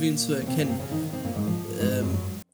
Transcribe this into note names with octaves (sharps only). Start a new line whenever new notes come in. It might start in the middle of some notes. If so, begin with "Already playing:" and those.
Already playing: A#2 A#3
C#4
C3 C4
A#2 A#3
C3 C4
C#3 C#4
D#3 D#4
D#3 D#4
C3 C4
A#2 A#3
G#2 G#3
F3
G#2 G#3
G#2 G#3
F#2 F#3
F#2 F#3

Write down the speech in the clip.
wen zu erkennen. Ähm,